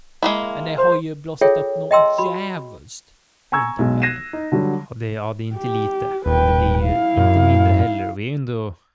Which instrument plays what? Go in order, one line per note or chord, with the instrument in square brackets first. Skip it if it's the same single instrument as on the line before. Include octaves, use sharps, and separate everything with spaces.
[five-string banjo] G#3 A#3 E4
[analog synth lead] C5
[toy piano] F4 G#4 A4 C#5 E5 G5
D#5 E5 G5 A5 C6 E6
F#4 B5
[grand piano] G#5 A#5 C#6 E6 G#6
B1 G#3
F#6 G#6 A#6 C7 D#7 E7
D#4
D3 F#3 G3
[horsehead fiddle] G4
[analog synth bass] D#1 [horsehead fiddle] B4 G5
[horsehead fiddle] E4 F5
[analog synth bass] F#2